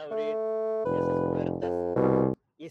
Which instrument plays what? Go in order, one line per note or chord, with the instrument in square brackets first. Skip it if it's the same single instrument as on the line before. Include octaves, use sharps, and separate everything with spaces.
[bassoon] A3
[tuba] F1 [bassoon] B4
[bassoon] F2
[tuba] C2 [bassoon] B2